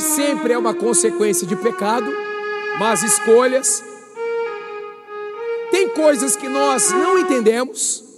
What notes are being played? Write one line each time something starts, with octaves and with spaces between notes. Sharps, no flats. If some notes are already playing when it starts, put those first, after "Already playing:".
Already playing: D#4
F4
F#4
G#4
A#4
G#4
G#4
A#4
A#4
G#4
G#4
F#4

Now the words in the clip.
sempre é uma consequência de pecado, mas escolhas. Tem coisas que nós não entendemos,